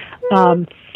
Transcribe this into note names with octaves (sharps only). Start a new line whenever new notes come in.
B4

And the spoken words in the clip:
Um,